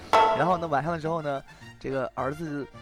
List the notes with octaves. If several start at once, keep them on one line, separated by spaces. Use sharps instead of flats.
A3 E5